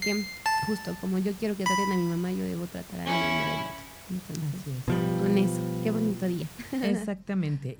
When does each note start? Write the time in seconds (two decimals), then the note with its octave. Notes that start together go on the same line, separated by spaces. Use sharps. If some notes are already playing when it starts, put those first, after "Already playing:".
0.02 C7
0.46 A5
1.66 B5
3.05 C#4 E4
4.88 B2 F3 G3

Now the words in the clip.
que justo como yo quiero que traten a mi mamá, yo debo tratar a la mamá del otro. Entonces, Así es. Con eso, qué bonito día. Exactamente.